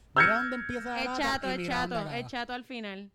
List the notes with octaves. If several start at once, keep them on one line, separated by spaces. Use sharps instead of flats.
E6 F6 G6 G#6 A#6 C#7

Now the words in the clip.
Mira dónde empieza la Es lata. chato, es dónde chato, es chato al final.